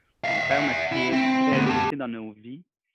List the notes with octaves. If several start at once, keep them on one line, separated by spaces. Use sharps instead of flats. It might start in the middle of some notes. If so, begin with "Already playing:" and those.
E5 F5
E5 F#5
E4
C4
D2 B3
G4 A5